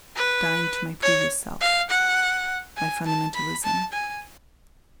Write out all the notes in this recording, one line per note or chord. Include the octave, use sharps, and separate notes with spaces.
B4
C#5
F5
F#5
G#5
A5
B5
A5
G#5